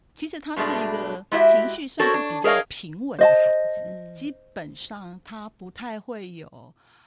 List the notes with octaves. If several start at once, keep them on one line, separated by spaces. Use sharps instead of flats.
G2 B2 G#3 A3 D4
G#3 E4 F#4 G4 E5
D4 F#4 A4 A#4 C5 C#5
D4
G#4 A#4 C#5 D#5 F5
C5 D#5 A5